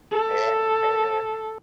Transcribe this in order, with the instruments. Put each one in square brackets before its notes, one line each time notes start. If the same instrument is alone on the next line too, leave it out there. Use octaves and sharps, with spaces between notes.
[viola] A4